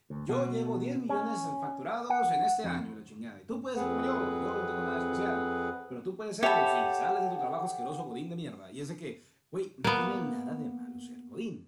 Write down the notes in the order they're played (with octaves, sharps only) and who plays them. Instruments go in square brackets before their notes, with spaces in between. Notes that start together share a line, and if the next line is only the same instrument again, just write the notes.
[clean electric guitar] D2
B2
C#4
F#5
F2
[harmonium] F2 C4 G#4 B4 F#5
[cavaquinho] G4 B5 [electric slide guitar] A4 C#5 A5 [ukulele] E5 [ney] F#5
[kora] A#3 B3